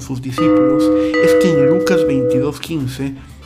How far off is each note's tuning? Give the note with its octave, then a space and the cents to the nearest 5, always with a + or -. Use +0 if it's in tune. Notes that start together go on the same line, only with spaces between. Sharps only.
D#4 -15 B4 +30
D#4 +0 B4 +0